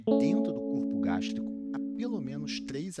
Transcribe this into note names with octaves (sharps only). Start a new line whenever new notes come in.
A3 C#4